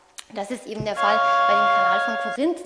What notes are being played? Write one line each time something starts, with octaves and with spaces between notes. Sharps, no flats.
C#5 F5